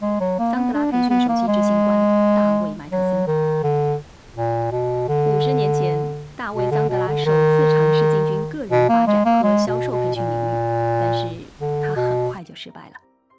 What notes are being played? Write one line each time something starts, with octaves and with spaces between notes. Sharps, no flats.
G#3
F#3
A#3
B3
D4
B3
B3
A#3
G#3
F#3
D#3
D3
A#2
B2
D3
B2
D3
B2
D3
D#3
B2
A#3
G#3
A#3
G#3
B2
B2
A#2
D3
B2